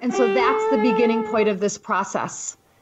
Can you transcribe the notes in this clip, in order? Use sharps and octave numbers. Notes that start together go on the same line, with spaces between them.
G4
A4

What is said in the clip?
And so that's the beginning point of this process